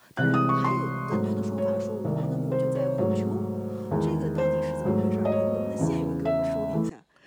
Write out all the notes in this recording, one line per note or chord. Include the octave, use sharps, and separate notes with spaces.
C2 C3 E3 G#3 F#6
D#6
C#6
C6
G#2 F#3 A3
C#5
C2 C3 D#3
C5
C#5
G#2 F#3 A3 C#5
E2 D#3 G#3
C5
G#2 F#3 A3
D#5
C#5
E2 C#3 E3
E5
E3 A3